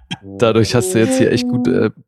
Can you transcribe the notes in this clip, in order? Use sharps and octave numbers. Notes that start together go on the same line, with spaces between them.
G2
F#3
C4
B3